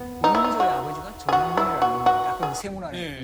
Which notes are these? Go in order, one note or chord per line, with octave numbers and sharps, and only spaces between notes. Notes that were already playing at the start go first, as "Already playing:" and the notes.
Already playing: B3
D#4
E4
D#4
F#4
G#4
F#4
E4
F#4
F#4
G#4